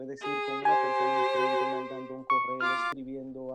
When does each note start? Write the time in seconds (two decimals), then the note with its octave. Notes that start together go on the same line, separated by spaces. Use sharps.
0.22 G#4
0.65 G4 C5 G#5
2.30 C#6
2.61 F4 D6 F6